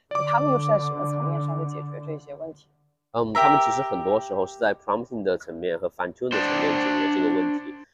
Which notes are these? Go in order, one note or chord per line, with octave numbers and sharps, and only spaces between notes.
D3 D5 D6
G4 A#4 E5 A#5
D4 C5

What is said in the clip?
那他们又是在什么层面上去解决这些问题？嗯，他们其实很多时候是在 prompting 的层面和 fine tune 的层面解决这个问题。